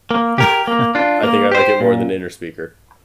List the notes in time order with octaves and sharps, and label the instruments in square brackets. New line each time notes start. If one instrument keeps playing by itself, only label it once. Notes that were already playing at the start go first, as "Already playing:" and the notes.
[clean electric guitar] A#3
G4 A#4
A#3
D4 F4
A#3
G4 C5
A#2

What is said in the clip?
I think I like it more than Innerspeaker.